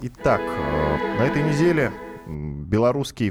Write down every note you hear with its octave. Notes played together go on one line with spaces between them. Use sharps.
G3 B3 E4 G#4 A4 B4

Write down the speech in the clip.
Итак, на этой неделе белорусский